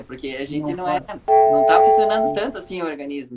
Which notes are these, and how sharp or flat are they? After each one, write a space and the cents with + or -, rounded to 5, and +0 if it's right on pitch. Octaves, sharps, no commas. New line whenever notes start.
A4 -20 E5 +0 G5 +0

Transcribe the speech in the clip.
Porque a gente não, é, não está funcionando tanto assim o organismo.